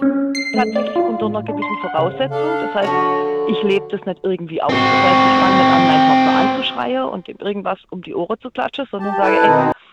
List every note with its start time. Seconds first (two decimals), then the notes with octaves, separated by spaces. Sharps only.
0.02 C#4
0.35 C7
0.54 A3
0.75 D5
0.96 F4
1.22 A2
1.48 D4
1.62 C6
1.84 F#5
1.98 C#3
2.31 D4 A4 F5
2.82 D3 F3 F#4 C#5
4.69 C4 F#4
9.00 G4 A5
9.22 E4 A4 B4 A5
9.46 B2 D#3 C4 D#4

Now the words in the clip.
und tatsächlich unter einer gewissen Voraussetzung. Das heißt, ich lebe das nicht irgendwie aus. Das heißt, ich fange nicht an, meinen Partner anzuschreien und ihm irgendwas um die Ohren zu klatschen, sondern sage, ey,